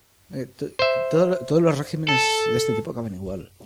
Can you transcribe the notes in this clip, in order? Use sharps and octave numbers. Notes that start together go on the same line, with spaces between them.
C5 E5
A4